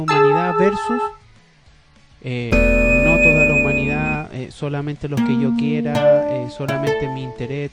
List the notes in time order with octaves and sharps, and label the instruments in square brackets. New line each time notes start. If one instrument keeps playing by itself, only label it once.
[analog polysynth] G#4 A5 E6
[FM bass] E1 [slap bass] D2 A3 B3 [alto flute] D5 [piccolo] D#7
[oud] A#3
D4
E4
A4